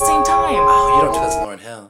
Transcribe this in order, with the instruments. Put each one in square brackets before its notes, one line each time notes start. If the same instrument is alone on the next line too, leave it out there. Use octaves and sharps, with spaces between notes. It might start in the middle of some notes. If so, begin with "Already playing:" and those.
Already playing: [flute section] G#4 C#5 G5 C#6
G#4 C#5 G5 C6
E4 A#4 E5 G#5